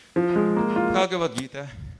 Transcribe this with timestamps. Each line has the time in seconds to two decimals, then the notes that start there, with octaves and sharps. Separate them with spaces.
0.16 F3
0.36 G#3
0.57 A#3
0.76 F4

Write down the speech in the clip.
Бхагавадгита